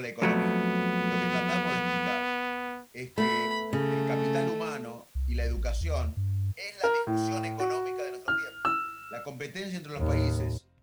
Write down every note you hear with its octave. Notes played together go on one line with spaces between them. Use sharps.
F2 F#3 A3 B3
A3 B3 B5
C#3 A3
C2
A1
D#2
G2
A#4
A2
F#4
F6
E6
D#2 A2